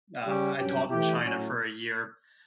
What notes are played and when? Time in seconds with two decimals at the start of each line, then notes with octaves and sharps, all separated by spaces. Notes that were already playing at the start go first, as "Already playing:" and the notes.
0.24 C#3 G3 C#4 G4
0.57 G2 F#3 C#4 G4
0.90 E3 A3 E4 G4
1.23 A2 F#3 C#4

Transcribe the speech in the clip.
Uh, I taught in China for a year,